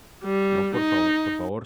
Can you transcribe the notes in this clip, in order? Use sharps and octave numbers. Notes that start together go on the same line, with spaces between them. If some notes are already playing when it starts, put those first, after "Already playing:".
G3
D#4